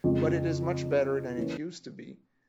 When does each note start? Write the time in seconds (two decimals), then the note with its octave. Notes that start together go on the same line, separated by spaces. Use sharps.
0.04 F2 C#3 F3 G#3
1.38 E3 A#3 C#4